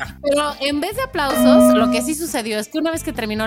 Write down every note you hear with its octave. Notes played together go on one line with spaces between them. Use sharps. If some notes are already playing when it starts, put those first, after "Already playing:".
B3 D#5